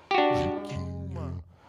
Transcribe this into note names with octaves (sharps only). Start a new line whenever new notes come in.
D4 F#4 G4